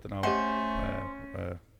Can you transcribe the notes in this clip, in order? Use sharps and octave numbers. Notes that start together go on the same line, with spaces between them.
A3 C#4 G4 C5 D#5 F#5